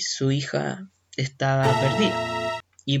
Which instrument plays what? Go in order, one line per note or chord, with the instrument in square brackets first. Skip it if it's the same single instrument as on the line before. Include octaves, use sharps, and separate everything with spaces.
[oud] F2 A#2 A4 [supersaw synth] E5 A#5